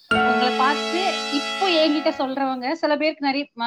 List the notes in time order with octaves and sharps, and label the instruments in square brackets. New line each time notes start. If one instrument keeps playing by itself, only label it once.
[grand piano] A3 F#5 [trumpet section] C#4 E5 [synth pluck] F6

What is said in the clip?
உங்களை பார்த்து இப்போ என்கிட்ட சொல்றவங்க சில பேருக்கு நிறைய